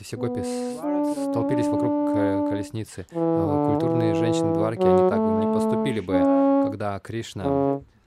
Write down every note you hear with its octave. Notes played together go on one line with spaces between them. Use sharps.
B3
D4
C#4
D4
E3
D3
E3
F#3
A3
C#4
C#3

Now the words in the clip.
и все гопи столпились вокруг ко- колесницы. Э, Культурные женщины Дварки, они так не поступили бы. Когда Кришна